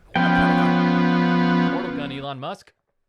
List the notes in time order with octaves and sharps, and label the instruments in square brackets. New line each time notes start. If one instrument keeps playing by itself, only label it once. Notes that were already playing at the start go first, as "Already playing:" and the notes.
[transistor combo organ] F3 B3 [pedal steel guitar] C#4 G5